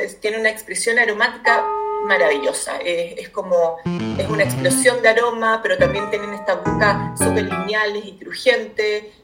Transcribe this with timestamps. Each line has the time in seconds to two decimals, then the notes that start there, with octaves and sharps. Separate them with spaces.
1.45 G#4 A5 D#6
3.86 F3
3.99 A2
4.12 F#1
4.29 D#3
4.45 B2
4.56 C3
4.70 C4
5.79 D2 C3 D6
5.96 A4 D#5
6.65 B1 E2 A#2 D#3 G#4 B4
7.20 F#2 C#3 D4 G5 G#5
7.50 F2 F#4 E5 G#5 D6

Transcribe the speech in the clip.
tiene una expresión aromática maravillosa. es como es una explosión de aroma, pero también tienen estas bocas súper lineales y crujientes,